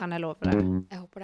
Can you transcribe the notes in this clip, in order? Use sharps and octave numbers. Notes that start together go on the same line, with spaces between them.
F#2
G#2
F#2